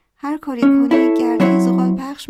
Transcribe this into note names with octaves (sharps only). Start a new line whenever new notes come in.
C#4
E4 A4 C#5
F#3 C4 E4 C#5